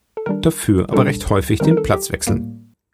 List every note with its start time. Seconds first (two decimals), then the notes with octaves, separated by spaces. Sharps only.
0.17 A4
0.26 D#3 G3 D4 A#4
0.93 A#2 G3 D4 A4
1.60 D#3 G3 C4 D#4 A#4
1.71 A#4
1.77 A4
1.94 G4
2.27 A2 G3 A#3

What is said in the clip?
dafür aber recht häufig den Platz wechseln.